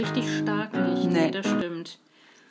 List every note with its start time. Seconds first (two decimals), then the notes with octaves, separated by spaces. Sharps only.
0.03 G#2 D#3 G#3 D#4
0.74 B2 F#3 C#4
1.44 B2 G#3 D#4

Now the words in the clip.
richtig stark nicht. Nee. Nee, das stimmt.